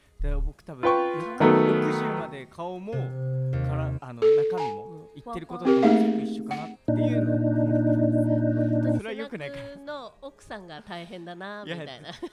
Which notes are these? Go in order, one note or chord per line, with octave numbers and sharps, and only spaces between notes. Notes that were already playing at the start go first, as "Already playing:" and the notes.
D1
F4 B4 G5 C#6
D#3 F#3 A3 B3
C3
D#2
A4
G#5 A#5
C4 G4 A#4
A3 A#3 D#4 G#4 E5 F5
F#5
A#2 D4 D#4